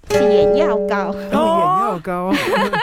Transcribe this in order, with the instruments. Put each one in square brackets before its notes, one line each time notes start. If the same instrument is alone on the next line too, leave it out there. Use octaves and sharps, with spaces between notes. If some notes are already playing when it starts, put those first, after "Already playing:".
[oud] G3 G#4